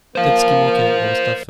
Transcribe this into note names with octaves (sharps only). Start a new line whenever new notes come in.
A#3 C5 F5